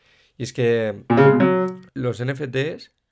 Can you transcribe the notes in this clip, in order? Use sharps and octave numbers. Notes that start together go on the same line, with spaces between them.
A#2
C#3
G#3
B2
F#3